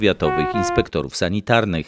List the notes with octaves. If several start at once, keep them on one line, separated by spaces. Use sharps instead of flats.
F#4
F4